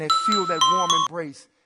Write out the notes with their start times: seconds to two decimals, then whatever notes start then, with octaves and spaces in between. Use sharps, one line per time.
0.10 E6
0.32 E6
0.61 C6
0.90 C#6